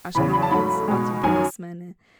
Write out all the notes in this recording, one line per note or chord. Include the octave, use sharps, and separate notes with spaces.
E2 C#3 E3 B5
B5
A5
G#2 F#3 A3 B5
B2 G#3
F#2 D#3 F#3 G#5